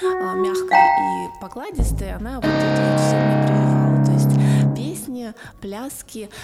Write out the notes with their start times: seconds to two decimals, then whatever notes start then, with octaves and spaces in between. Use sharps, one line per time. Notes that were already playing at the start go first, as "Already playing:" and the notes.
0.02 F#4
0.71 F5 G5 A#5
1.79 A1
2.43 C#2 D#4